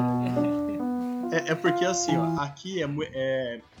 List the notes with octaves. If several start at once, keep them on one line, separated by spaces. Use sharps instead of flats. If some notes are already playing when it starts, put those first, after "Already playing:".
Already playing: B2
D4
B3
F4
F4
E3